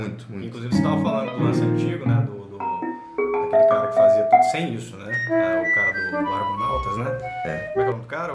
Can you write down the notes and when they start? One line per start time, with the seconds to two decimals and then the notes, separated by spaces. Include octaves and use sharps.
0.72 G2 D#3 C#4
1.06 A3 E5
1.25 B4 D#5
1.38 F#2 B2 D3 D#3 F#3 G3
1.51 A#2 D#3 F3 A#3 C4
2.06 A#2 C#3
2.60 A#5
2.82 E4
3.18 G#4
3.34 A5
3.53 E5
3.71 D6
3.97 E5
4.33 F#5
5.11 A#6
5.29 E4
5.63 B6
5.93 G6
6.12 D4
6.24 B5
6.56 C#6
6.84 C#6
7.03 C5
7.21 F#5
7.46 D#5
7.75 G4